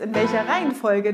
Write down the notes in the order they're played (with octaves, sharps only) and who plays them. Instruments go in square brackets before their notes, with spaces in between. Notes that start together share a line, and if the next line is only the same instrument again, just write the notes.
[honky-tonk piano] A2 F3 A3 B4 B5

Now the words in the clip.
in welcher Reihenfolge?